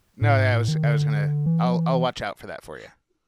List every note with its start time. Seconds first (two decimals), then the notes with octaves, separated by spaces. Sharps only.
0.21 A2
0.37 G#2
0.52 A2
0.68 D#3
0.83 D3
1.46 E3
1.65 F3
1.77 E3